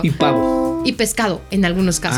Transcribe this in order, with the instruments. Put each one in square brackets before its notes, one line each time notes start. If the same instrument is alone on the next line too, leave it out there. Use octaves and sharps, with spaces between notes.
[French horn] C4 [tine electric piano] E4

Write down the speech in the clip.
Y pavo. Y pescado, en algunos casos.